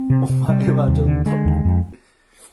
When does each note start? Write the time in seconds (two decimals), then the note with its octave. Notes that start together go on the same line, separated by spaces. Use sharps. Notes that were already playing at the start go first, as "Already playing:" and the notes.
Already playing: C4
0.10 C3
0.29 C3
0.48 C3 G3
0.67 C3
0.88 D#2
1.06 D3
1.26 D3 G#3
1.45 D#2
1.65 F2